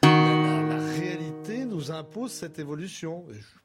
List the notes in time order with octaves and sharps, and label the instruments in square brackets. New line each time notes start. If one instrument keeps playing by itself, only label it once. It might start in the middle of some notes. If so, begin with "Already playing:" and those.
[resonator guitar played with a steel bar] D#3 F#4